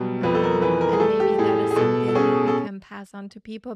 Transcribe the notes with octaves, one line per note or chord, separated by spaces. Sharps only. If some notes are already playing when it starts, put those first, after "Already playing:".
Already playing: B2 F#3 G3
F2 B4
A4
A#4
E3 B4
A#4
G#4
A3 A4
G4
A2 G#4
G#4
B2 A4
A4
C#4 G#4
A4